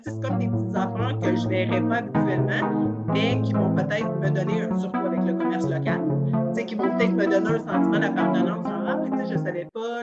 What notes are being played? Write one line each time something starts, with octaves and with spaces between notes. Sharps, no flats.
A2
F#3 A#3
A2
F#3 A#3
A2
F3 A#3 D#4
A2
F3 A#3 D#4
C3
D#3 G#3 B3 D#4
C3
D#3 G#3 B3 D#4
A2
E3 G#3 C4
A2
E3 G#3 C4
D3
F3 A3
D3
F3 A3
F#3
B3 E4
F#3
B3 E4
C#3
F3 A3
C#3
F3 A3
F#3
B3 E4
F#3
B3 E4
D#3
F#3 A#3 C#4 E4
D#3
F#3 A#3 C#4 E4
F3
G#3 C4
F3
G#3 C4
D#3